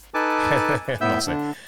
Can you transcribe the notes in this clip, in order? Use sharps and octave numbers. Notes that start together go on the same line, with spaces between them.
D#4 A4 B4 G#5 A5 D6
A2 B3 E5 E6 G6
D3 D4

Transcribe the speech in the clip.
no sé.